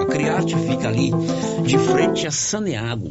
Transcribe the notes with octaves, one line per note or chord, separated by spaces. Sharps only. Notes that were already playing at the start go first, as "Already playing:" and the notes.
Already playing: G4
C4
A3
E3
E3
C4
A3
E3
E3
C4
A3
E3
E3 G4
C4 F#4
A3 E4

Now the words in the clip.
A Criarte fica ali de frente a Saneago.